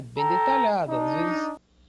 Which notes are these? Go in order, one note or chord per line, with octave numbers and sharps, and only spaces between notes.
A4 G5 A#5
D4 D#4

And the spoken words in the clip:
Bem detalhado. Às vezes